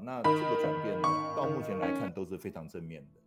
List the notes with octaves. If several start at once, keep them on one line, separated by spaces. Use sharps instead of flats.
D#3 B5
D#3
D#3 C#6
D#3
C#4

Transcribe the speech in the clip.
那这个转变呢，到目前来看都是非常正面的。